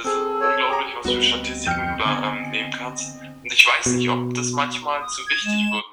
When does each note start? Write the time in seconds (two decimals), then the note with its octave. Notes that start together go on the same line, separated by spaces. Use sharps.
0.04 C4 G#4 A4
0.40 A4 C#5
0.69 G4 G#4 C#5 A#5
1.05 D2 G3 B3 C4 F#4 B4 D#5
1.67 F2 G5 F6 G6 C#7
2.05 D3 B3 G#5
3.86 B2
5.02 D#6
5.27 G#6
5.44 G#3 E7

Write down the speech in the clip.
es ist unglaublich, was für Statistiken du da ähm, nehmen kannst. Und ich weiß nicht, ob das manchmal zu wichtig wird